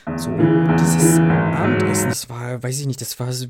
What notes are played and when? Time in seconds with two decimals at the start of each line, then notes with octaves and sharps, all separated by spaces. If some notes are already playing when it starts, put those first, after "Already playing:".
0.07 E2
0.38 C#3 E3
0.69 E2
0.99 C#3 E3
1.29 G#1
1.61 G#2 F#3